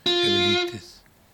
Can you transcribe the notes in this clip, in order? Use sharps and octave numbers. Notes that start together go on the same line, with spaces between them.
F4